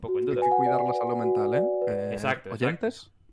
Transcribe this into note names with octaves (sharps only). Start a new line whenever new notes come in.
F#4
B4
G#5
F#5
D5
B4
F#4
D5
B4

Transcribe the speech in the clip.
poco en Hay duda. que cuidar la salud mental, ¿eh? Eh, Exacto, Oyentes,